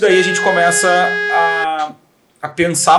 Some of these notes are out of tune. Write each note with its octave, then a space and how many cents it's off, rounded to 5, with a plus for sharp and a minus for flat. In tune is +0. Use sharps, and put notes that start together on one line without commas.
G#4 -5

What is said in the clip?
daí a gente começa a, a pensar